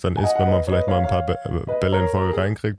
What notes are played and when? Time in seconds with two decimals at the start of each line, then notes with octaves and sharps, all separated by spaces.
0.17 G#5
0.23 D#5 F#5
0.35 D#5 F#5
0.47 B4 D#5
0.67 C#5
0.71 B4 D#5
0.88 C#5 F5
1.04 C#5 F5
1.68 B4 D#5
1.92 A#4 C#5
2.16 A#4
2.33 G#4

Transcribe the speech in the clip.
dann ist, wenn man vielleicht mal ein paar Bälle in Folge reinkriegt,